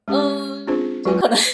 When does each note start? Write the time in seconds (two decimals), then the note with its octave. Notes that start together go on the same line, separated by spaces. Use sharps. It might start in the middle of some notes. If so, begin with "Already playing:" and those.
0.08 G#3 C#4 G4
0.67 C4 D4 F4 G#4 C5
1.05 F#3 G#3 F4 B4 G#5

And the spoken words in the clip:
嗯，就可能